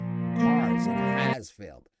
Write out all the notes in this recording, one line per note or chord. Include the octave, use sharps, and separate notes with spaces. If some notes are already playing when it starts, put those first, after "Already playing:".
Already playing: A#2 F3
A#3
C3 G3 A#3